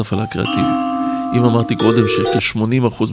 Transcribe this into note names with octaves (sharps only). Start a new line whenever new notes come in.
G5
C4 C#4 D#4 F5 D6 E6
E4 F#4 A4 A#4 D6
F#4 G4 B4 F5 G5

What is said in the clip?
הפעלה קריאטיבית. אם אמרתי קודם שכ-80%